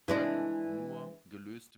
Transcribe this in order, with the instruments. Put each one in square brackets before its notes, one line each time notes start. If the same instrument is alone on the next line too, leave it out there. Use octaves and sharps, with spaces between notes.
[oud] E3 G#3 D4